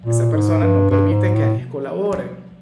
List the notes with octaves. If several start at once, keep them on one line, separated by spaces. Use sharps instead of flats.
A#2
G#2
G2
G2
G#2
A2